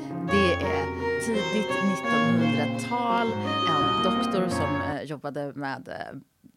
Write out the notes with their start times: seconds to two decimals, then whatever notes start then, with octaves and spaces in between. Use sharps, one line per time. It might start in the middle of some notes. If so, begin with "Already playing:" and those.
Already playing: C#3 D#4
0.11 F3
0.29 F2 C#5
0.46 C#4
0.63 F#3 A#4
0.81 C3
0.98 C3 A#4
1.17 C3
1.33 F#3 C5
1.52 F#3
1.69 C3 C#5
1.86 C3
2.04 A#3 C#5
2.22 A#2
2.39 C#3 C5
2.57 C4
2.74 C4 C5
2.92 C4
3.10 F#3 C5
3.27 G#2
3.45 C#4 D#5
3.62 F#4
3.80 C2
3.98 A#3
4.16 C4
4.33 F3
4.51 F#2 C#5